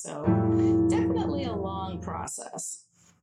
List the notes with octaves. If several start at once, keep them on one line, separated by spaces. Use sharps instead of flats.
F2 A2 F#3 G3 A3 E4